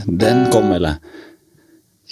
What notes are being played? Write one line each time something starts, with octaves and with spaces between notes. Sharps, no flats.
G3 F#4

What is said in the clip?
den kom, eller?